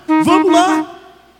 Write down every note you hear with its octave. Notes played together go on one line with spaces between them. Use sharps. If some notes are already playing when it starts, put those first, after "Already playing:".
D#4
D#4
D#4
D#4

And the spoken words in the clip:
vamos lá,